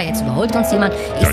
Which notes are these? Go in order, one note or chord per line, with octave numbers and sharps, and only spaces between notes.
A3 G5 A5
A#3 B3 C5 E5 G5 G#5
F4 F#4 G#4 A#4 D#5
C#5 E5 A5 D#6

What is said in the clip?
jetzt überholt uns jemand. Ich ja,